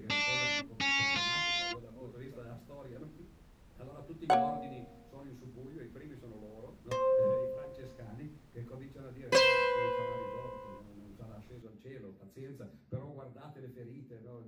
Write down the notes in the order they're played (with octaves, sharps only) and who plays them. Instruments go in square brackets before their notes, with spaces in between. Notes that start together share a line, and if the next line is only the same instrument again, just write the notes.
[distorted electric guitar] D4
C#4
F4
[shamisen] A#3 C#5 F#5
[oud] C5
[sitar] B4 C5